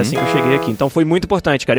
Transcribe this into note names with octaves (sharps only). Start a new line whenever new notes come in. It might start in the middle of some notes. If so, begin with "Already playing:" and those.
E3 G#4 F5